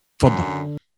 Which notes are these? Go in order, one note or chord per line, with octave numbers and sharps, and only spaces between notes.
F#2 D3